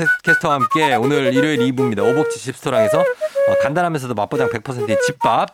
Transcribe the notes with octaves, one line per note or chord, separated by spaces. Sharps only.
F#6
F#6
E6
D#6
C#6
A#5
F#5
G#4
A#4
C#5
B4
A#4
G#4
A#4
E5
D#5
C#5
B4
D#5
C#5
A#4
G#4
C#5
B4
A#5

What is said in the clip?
캐스터와 함께 오늘 일요일 2부입니다. 오복지 집스토랑에서 어, 간단하면서도 맛보장 100%의 집밥